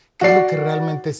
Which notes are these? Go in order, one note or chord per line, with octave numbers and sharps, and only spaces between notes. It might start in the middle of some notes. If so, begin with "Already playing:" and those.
F#4 D5 C7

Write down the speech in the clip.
¿Qué es lo que realmente